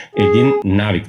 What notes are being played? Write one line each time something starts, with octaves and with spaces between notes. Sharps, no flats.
G#4